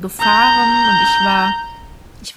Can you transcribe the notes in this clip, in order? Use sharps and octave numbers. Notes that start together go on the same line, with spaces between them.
A#5 G6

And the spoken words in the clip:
gefahren und ich war, ich